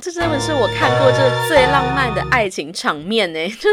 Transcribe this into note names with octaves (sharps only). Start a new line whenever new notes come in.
D1 A2 B3 D4 F4 A#4 A6
B2 B4 C#5 F#5
C2 C#3 E3 F#4 A5 D#6